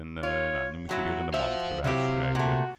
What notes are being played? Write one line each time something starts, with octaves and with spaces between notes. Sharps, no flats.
F4 C#5
A#2 F#3 E4 F#4
F#4 C5 E5 F5
C3 F#3 C4 E4 G4 F5
A#2 A3 F#4